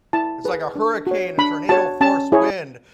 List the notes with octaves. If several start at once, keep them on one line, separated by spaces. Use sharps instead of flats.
E4 A5
G#4 B4
D4
F#4 C#5
D4 B5
F#4 C#5 A5
C#4 A5
E4 G#4 C#5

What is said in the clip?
It's like a hurricane and tornado force wind